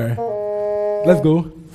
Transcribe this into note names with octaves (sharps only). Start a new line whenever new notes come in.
A#3
G#3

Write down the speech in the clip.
right. Let's go.